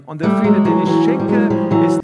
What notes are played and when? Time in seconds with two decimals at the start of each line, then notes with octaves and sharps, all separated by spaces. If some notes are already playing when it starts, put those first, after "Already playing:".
0.23 G3 A3
0.44 F#3 G#3
0.65 E3 F#3
0.86 E3 F#3
1.08 F3 G3
1.20 G3
1.29 F#3 G#3
1.50 F3 G3
1.71 E3 F#3